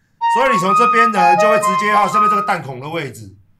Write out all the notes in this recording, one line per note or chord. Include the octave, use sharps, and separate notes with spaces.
A#5
C#6
D#6
G#5
D#5
C6
D#6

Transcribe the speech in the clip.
所以你从这边呢就会直接到下面这个弹孔的位置，